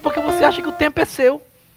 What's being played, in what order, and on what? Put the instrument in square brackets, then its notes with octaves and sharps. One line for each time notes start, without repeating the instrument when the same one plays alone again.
[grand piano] D5
E5
F4